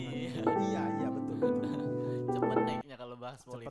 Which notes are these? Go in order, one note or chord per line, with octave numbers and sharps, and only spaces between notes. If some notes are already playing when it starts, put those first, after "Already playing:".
Already playing: C3
B3
A2
A4
G3 G4
A2
C4
D3
A3 B3 B4
D3
B2
B2
B3 G4
A3 A4
B3
A3 A4